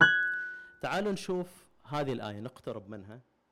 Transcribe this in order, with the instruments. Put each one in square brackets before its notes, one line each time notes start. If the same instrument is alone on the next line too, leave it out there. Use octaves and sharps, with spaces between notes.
[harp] F#6 G#6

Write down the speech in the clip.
تعالوا نشوف هذه الآية نقترب منها